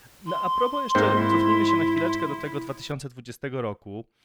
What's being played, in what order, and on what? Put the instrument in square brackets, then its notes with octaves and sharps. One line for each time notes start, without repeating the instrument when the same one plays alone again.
[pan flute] C6
[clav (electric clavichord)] G#2 C4 C5 [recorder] A#3
[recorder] E4